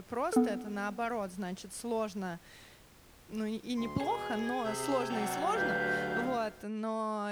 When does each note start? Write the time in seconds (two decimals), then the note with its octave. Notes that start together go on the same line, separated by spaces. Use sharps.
0.33 B3 A4
3.77 D2 C6
4.01 B2 G#4
4.64 C3 E5 E6 G6
5.11 F#3 G4 F#5
5.55 D2 B4 F5 G6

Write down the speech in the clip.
просто, это наоборот, значит сложно ну и неплохо, но сложно и сложно, вот, но